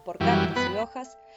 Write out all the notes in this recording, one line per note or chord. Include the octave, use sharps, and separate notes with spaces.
F#2 E3 G3
B3 B4